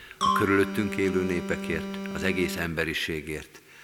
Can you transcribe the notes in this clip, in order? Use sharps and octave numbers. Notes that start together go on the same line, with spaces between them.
G3 C6 C#6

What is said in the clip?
a körülöttünk élő népekért, az egész emberiségért.